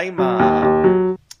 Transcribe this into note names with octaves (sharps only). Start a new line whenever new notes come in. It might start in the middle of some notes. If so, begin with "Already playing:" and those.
F#3
D#2
D#2
F#3